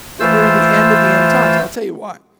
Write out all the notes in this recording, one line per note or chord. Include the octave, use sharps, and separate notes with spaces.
E3 A3 F4 C5 E6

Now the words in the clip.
that we're in the end of the end times? I'll tell you why.